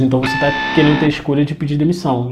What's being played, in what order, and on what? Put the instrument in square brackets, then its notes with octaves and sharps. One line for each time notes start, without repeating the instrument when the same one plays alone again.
[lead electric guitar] C2 A5